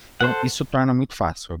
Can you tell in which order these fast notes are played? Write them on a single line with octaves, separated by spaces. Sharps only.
F#5 C5 A4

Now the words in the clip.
Então, isso torna muito fácil.